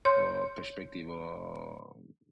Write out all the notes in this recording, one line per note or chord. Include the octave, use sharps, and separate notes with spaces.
C#5 C6 G6